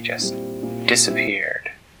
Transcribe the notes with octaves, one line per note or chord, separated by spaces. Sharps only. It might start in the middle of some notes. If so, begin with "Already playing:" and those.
Already playing: A#2
G3 C4 E4
A#2
G3 C4 E4